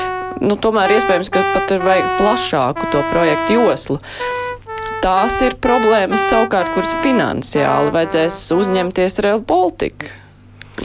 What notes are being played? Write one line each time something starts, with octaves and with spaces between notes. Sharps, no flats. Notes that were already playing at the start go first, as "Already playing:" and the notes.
Already playing: F#4
G4
G4
F#4
E4
B4
A4
G4
A4
G4
E4
A3
G3
B3